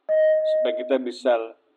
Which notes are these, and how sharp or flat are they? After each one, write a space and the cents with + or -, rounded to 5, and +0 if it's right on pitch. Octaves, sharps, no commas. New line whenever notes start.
D#5 +5